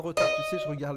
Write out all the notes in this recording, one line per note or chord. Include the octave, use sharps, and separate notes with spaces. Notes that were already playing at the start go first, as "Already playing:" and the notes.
D#5